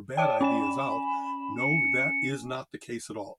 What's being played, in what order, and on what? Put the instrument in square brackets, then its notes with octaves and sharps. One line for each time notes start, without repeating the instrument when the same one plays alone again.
[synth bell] C#5 D5 G5 [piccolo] A5
[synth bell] C#4 G#5 E7 [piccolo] B5
[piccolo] C#7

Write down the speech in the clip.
bad ideas out. No, that is not the case at all.